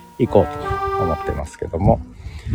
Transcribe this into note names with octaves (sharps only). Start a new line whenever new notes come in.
D3
G4